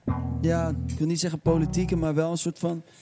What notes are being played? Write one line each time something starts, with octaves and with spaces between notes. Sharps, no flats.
E2 B2 A#3 C4
B1 D#3 F#3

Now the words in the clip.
ja, ik wil niet zeggen politieke, maar wel een soort van...